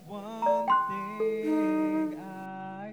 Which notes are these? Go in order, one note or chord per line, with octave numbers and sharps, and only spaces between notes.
D5 A#5
G5 C6 F#6
A4
D#4